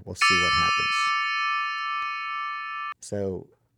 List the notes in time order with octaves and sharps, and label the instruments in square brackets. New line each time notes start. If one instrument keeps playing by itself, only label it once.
[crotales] D6 E6 A6 C#7 D#7